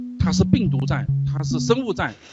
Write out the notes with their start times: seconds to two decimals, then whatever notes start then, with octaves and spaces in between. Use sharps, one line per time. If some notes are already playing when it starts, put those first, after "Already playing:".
Already playing: B3
0.23 F#3
0.66 C#3
1.08 C#3
1.51 B3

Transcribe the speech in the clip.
它是病毒战，它是生物战，